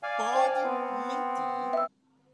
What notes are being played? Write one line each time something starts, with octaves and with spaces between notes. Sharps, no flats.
D5 F5 G#5
C5 G5 A5
B3 C4
E5 E6